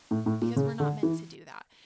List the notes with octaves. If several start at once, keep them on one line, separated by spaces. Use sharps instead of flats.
A2
A2
A#2
C#3
D3
E3